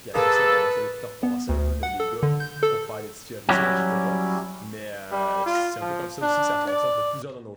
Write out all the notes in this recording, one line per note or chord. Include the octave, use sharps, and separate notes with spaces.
A#3 G#4 A4 B4
B3
D2
F#5
A4
D3
G6
A4
F#3 G3 C#4 E4 F#4 G4
G3
F4
F3
D4
D5